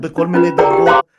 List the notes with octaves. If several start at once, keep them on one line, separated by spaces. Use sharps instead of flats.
D4
C#4 F4 B4
G#4 A#4 D5 G5 A#5
G4 G5
C5 F5 G5 A#5 C6 D6